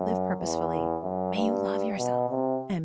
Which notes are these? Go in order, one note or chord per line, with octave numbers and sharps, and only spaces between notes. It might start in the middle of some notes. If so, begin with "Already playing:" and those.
Already playing: F#2
E2
F#2
G2
B2
C3